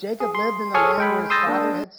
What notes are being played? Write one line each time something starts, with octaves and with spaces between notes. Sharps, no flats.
G#4
C6
G#4 A4 C#5 G#5 C#6 F6
G#3 G5 B5
C6 D#6 E6 G6 A6 A#6
A#3 D4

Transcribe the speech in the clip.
Jacob lived in the land where his father had